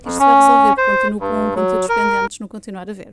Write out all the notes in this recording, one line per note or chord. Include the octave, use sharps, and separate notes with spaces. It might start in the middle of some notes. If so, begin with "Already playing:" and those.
F2
C#4
C5
G2
F#3
A#4